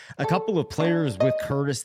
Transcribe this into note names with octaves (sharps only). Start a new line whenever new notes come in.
A4
D4 E4
D#5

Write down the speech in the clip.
a couple of players with Curtis